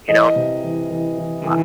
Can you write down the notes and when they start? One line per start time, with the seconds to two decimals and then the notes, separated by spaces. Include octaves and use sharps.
0.09 E3 D#5
0.36 C3
0.64 E3
0.90 E3
1.18 E3
1.45 E3